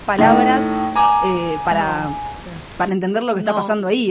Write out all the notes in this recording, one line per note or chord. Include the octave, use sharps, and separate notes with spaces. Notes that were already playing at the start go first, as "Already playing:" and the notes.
A2 D#4
G#5 A#5 D6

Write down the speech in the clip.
palabras eh, para No, sí. para entender lo que está pasando ahí.